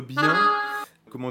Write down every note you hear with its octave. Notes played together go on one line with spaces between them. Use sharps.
D4
G#4
C#4
G#4